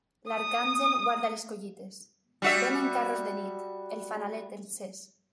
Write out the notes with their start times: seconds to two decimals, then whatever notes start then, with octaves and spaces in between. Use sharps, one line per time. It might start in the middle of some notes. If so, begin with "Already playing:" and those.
0.30 D#6
2.42 G3 F#4 E5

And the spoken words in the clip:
L'arcàngel guarda les collites. Venen carros de nit, el fanalet del cés.